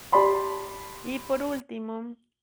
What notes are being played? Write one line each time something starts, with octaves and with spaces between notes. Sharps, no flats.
G4 D5 A5 B5 C6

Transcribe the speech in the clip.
Y por último,